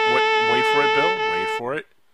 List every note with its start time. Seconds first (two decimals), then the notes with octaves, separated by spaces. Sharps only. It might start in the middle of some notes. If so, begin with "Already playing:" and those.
Already playing: A4
1.20 A4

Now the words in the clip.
wait, wait, wait for it, Bill. Wait for it.